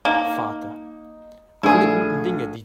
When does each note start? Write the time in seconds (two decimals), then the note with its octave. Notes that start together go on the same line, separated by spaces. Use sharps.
0.05 A#3 D#4
1.63 A#1 A3 D4 E4 G#4